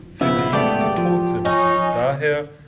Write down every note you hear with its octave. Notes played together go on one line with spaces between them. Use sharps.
C#3 F3 B3 E4
G#3 A3 B3 G4 D5
F3
C#4 D#4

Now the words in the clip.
für die, die tot sind. Daher